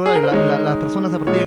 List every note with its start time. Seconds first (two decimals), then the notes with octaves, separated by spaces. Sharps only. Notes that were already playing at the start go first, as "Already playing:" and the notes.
0.06 G#4
0.15 A#4
0.23 C5
0.31 D#3 G#3 D#4 C#5
1.27 A#2 G#3 C#5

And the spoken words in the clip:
horario? las personas a partir de